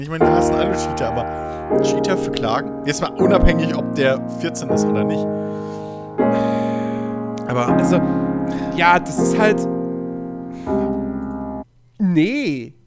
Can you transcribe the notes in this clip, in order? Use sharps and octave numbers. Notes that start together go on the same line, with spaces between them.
D#2 D#3 A#3 F4 A#4
C#3 G3 A#3 D#4 G#4
A#2 F3 C4 D#4
G#2 D#3 G#3
A#2 G#3 C#4 G#4
C#2 C#3 F3 C4 D#4
C3 F3 A#3
C#2 C3 G3